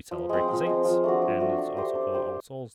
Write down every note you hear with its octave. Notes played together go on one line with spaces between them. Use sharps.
F3
G#3 C4
F3
G#3 C4
F3
A3 D4 F#4
F3
A3 D4 F#4
D4
G4 C5
D4
G4 C5